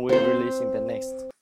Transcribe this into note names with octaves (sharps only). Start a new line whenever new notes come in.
C4 C5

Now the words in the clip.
we releasing the next